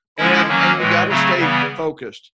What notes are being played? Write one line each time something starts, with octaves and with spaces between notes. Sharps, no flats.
D3 F3 G#3 C#4 E4
D#3 F#3 A#3 C#4
A2 E3 G#3
C#3 F#3 A3 C4
C#3 E3 G3 B3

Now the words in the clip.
and and you got to stay focused.